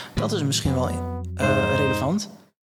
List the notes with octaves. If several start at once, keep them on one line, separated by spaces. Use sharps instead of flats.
A2 D#3 F#3
F2 F#3 B3
G#2 D#4 C5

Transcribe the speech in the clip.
Dat is misschien wel relevant.